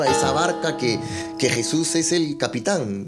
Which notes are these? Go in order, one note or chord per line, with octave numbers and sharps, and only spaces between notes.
G#3 D4 E4 A#4 A5